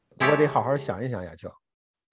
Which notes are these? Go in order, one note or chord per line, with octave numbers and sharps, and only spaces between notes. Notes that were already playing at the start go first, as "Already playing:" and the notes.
G#3 E4 G4 A4 C#5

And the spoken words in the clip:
我得好好想一想， 亚秋。